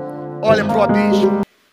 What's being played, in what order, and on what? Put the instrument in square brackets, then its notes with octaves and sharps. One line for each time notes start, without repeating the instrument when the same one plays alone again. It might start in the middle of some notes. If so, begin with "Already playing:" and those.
Already playing: [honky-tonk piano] D3 F3 C4 F4
[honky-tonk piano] G#1 G2 D#3 G#3 [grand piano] C4
[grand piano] A#3
G#3
G3
G3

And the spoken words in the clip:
olha para o abismo,